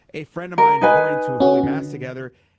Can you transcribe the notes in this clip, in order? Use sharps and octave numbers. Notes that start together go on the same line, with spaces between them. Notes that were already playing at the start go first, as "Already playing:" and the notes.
A#4
D#4 B4 G#5
C#4 F#4
D3